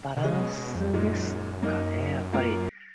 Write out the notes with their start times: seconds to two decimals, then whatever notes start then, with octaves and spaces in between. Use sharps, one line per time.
0.17 B2
0.22 C#3 G#3 C#4 G#4 D#5
0.33 C#3
0.40 B2
0.53 C#3
0.57 B2
0.75 F2
0.93 F#2 A#2 G#3 D#4
1.63 A#3 D#4 A#4 D#5
2.33 A#3 F4 A#4